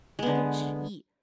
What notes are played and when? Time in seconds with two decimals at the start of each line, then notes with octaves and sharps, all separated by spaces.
0.19 G#3
0.23 B3
0.26 D3